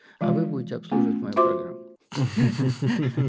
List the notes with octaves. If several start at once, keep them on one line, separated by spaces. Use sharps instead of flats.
E3 F3 G#3 F4
A3 B3 C#4 F4
F4 F#4 C5 E5 C6 D6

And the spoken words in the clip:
а вы будете обслуживать мою программу.